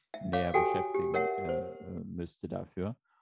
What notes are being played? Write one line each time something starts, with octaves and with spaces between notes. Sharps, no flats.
E5
C#5 F5 D6
F#4 G4 A4 G5 G#5
G4
A#4 C#5 E5 F#5
C5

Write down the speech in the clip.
näher beschäftigen äh, äh müsste dafür.